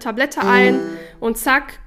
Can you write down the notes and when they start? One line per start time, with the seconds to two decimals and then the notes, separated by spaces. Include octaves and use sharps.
0.41 G3
0.53 G3
0.65 E3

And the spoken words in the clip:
Tablette ein und zack,